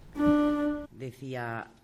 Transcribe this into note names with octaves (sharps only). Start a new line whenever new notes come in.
D4